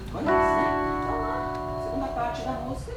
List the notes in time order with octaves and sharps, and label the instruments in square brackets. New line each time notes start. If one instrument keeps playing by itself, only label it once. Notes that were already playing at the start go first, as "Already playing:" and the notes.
[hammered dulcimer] D4 E4 F#4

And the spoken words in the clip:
Conhece, né? Então lá, segunda parte da música